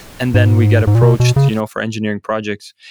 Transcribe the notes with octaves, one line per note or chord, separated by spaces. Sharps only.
G#2
G#2
A#2
B2
B2
C#3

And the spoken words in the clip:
and then we get approached, you know, for engineering projects,